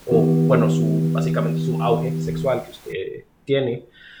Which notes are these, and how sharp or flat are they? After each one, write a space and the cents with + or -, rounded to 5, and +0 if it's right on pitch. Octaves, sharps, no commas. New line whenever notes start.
E3 -45 B3 +0 G4 +0